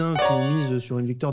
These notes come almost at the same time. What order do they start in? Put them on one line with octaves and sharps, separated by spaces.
F#5 D5 C#5 A#5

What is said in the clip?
hein, tu nous mises sur une victoire